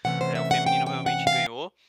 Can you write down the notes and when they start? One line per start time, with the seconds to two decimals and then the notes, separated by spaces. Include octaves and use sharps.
0.05 C3 E3 A3 C#4 F#5
0.21 C5
0.35 E5
0.51 F#5
0.66 G5
0.86 G5
1.06 F#5
1.27 F5